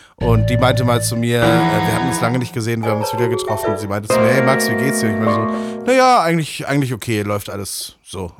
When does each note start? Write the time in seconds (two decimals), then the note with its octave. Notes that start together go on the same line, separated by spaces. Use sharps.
0.21 A1 D5
1.42 D#2 E3 F3 D#4 G#4 F#5
2.83 G#4 C5 D5 D#5 G#5
3.01 B4 C#5 A5 A#5
3.13 F#4 C#5
3.33 G#4
3.47 G4 E5 G5 A5 C#6
3.63 D#4 F4 A4 B4 D5 E5
4.10 B2 A3 A#3 C5 D#6
5.26 D5 C6 C#6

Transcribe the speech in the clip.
Und die meinte mal zu mir, äh, wir hatten uns lange nicht gesehen, wir haben uns wieder getroffen. Und sie meinte zu mir, hey Max, wie geht's dir? Und ich meinte so, naja, eigentlich, eigentlich okay, läuft alles so.